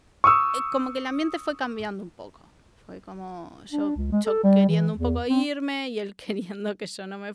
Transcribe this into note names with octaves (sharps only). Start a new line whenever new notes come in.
C#6 D#6 E6
D4
C#2
G#3
A4
G3
E3
E2
C4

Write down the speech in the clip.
eh, como que el ambiente fue cambiando un poco. Fue como yo, yo queriendo un poco irme y él queriendo que yo no me